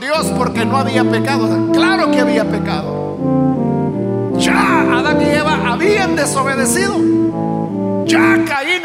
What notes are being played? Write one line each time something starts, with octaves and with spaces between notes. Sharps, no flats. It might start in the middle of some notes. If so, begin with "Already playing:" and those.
F2 E3 G3
A2 G3 A#3
A#2 A3 E4
A#2 A3 E4
E2 E3 A3 E4
C2 C3 G3 D4
F2 E3 G3
G1 G2 D3
F2 D3 F3 C4
F2 D3 G3 A#3
A#2 G3 D4
C2 C3 F3
F2 C3 G3 C4 E4
G1 F2 E3 A#3 D4
E2 E3 G3
G1 F2 E3 A#3 E4
A1 G2 D3
G1 F2 E3 A#3
C2 A#2 A3 E4
A1 A2 E3
A2 G3 D4
C2 A#2 A3 E4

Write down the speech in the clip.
Dios porque no había pecado. Claro que había pecado. Ya Adán y Eva habían desobedecido. Ya Caín